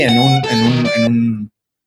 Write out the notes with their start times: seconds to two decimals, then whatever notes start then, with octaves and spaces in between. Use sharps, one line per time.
0.09 F#5
0.44 A4
0.66 D#3
0.85 D5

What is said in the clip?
en un, en un, en un,